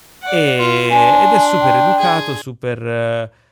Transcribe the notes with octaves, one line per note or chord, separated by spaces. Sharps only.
D5 F#5
F4
D4 G#5 C6
G5
G#4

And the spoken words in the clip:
e- ed è super educato, super eh,